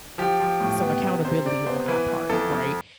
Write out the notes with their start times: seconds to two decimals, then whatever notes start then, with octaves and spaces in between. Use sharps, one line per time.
0.18 F3 G4
0.40 F3
0.61 A2
0.82 B3
1.03 C3
1.25 C3 C5
1.45 C3 D5
1.66 B3 C5
1.88 E3 B4
2.08 E3
2.29 F2 A4
2.52 F2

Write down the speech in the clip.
some accountability on our part, right?